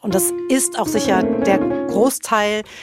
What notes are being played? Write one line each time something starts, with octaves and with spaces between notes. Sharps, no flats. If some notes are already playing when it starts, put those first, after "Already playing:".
F4
D#4
C#4
C4
A3
A#3
C4
C#4
D#4
F4
C#4
A#3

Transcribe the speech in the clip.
Und das ist auch sicher der Großteil